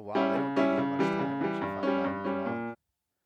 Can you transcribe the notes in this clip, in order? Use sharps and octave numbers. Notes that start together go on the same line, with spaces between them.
G3 C#4 E4
C#3
G3 C#4 E4
C#3
E3 G3
C#3
E3 G3
G2
G3 C#4
G2
G3 C#4
A#2